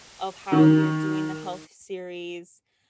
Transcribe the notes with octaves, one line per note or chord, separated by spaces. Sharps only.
D#3